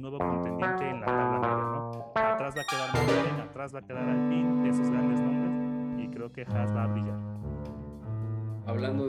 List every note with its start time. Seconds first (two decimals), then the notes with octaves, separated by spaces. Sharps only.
0.20 F2
0.62 F#3
1.07 B2
1.43 A#2
2.16 A3
2.56 A#6
2.68 G5 G#5 D6 F6
2.93 E2 B2 D3 A4 A#4 C7
3.07 C#4 G4 A#4 B4 D5 D#5
3.26 D3
3.95 D3 B3
6.46 G#2
7.42 D2
8.01 A2
8.65 G#2